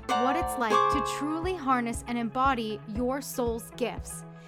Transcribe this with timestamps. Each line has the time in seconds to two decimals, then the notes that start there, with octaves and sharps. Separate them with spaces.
0.09 C5 D5 F#5 A#5
0.70 G#4 C5 C#6 D6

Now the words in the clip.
what it's like to truly harness and embody your soul's gifts.